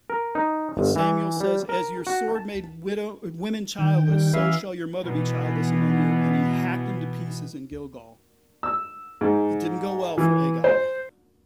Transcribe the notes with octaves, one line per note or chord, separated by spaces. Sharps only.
A#4
D#4
G1
E3
G3
A#4
F#4
A5
D#3 G5
G3
E3 C#4 B4 E5 F5
B2 E3 B3
E6
G#2
E3
C5